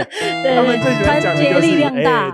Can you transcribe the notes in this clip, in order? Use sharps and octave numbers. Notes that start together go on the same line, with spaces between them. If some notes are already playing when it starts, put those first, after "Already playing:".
E3 F5
E3
E5
D3
E3
E3
E3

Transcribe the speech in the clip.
他们最喜欢讲的就是